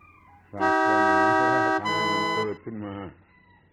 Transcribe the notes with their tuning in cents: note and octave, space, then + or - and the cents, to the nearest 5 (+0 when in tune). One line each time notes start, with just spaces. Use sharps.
D#4 +40 G4 -35
E3 -15 G#3 +45 B5 +35